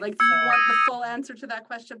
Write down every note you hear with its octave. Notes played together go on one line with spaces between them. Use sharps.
E6 G#6 C#7
D#6 A#6 D#7